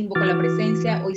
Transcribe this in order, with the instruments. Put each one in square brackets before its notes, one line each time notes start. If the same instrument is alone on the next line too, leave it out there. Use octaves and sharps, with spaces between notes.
[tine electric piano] E3 F#4 D6 F6 A6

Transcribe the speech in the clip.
invoco la presencia, hoy